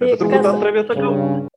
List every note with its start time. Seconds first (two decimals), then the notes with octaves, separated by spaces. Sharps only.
0.19 G#2 B2 E3 G#3
0.95 G2 C#3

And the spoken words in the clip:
Tai Bet turbūt kas... antra vieta gal,